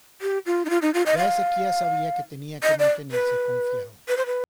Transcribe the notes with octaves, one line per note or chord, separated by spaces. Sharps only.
G4
F4
D#4
F4
D#4
F4
D#5
F5
D#5
D5
B4
B4
C5
B4